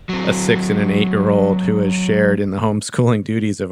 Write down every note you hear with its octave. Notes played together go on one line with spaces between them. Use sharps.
F#3 C4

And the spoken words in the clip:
a six and an eight year old who has shared in the homeschooling duties of